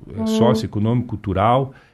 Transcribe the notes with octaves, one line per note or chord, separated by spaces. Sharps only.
A3